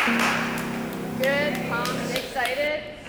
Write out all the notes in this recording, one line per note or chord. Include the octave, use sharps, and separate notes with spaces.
E3 G3 A#3 C4